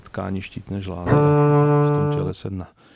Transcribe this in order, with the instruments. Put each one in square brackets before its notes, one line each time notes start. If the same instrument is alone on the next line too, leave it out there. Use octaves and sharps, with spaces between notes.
[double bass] D3